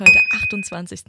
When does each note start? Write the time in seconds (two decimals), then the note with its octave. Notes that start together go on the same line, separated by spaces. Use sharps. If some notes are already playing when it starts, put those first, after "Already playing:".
0.06 D#7